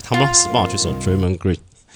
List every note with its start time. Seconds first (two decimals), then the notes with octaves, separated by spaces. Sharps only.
0.14 B1 F4 F5
0.45 A#1 F2 A#4
0.79 C2 G2 D#3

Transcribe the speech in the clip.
他们让 Smart 去守 Draymond Green，